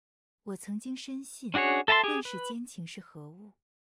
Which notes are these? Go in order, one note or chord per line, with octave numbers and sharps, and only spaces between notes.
C#4 D4 F#4 G#4 C#5
A4 E5 A5 A#5 C6
G4 G#4
B4